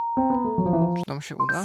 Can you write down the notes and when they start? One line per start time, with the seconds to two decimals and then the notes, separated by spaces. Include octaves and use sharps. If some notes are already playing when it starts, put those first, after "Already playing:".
Already playing: A#5
0.17 C4
0.30 B3
0.44 A3
0.58 F#3
0.66 F3
0.73 E3
0.81 F3